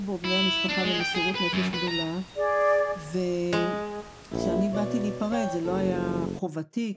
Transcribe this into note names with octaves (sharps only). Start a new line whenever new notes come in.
E4
D4
G#3
G5
G#4
B4
F#2
B4
A#5
G#4 D5
G#3
A#1 E4
B2 C#5 D5
D4 C#5 G5
F#1 A4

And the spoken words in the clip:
בו בני המשפחה במסירות נפש גדולה ו... כשאני באתי להיפרד זה לא היה חובתי